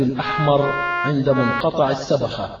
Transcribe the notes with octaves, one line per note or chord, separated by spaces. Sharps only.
G#4
F4
C#4